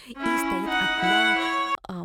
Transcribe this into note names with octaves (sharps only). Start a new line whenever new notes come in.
C#4 E4
D#4 F#5
E4 F#5
C#5